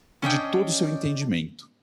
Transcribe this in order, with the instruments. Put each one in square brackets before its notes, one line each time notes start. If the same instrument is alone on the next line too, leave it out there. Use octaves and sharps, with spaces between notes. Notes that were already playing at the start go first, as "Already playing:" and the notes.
[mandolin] C#4 D4 D#5 G5